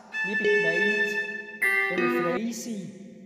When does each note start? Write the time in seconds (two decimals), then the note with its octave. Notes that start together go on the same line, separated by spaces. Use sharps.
0.13 A5
0.44 G#4 A5
1.62 G4 A6 B6 C7
1.98 B3 F4